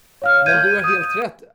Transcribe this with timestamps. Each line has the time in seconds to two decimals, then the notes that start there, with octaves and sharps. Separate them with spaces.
0.22 C#5 F5 F6
0.46 G6 G#6 D#7
0.84 D#6 D#7